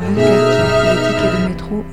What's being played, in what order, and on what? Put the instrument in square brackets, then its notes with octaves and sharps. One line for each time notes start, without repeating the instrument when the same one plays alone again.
[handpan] B2 G#4 [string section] D#4 E5 F6